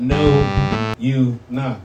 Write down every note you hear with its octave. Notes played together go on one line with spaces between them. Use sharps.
G2 D3
C#3
A#2
C#3
A2 A#3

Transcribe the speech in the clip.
Know you not.